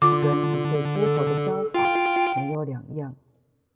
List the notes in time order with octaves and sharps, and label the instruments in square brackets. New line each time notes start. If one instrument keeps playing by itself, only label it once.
[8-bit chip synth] D3 [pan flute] F4 [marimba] D6
[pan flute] A4
[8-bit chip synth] F4 [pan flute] G5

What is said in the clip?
跟一切诸佛的教法没有两样，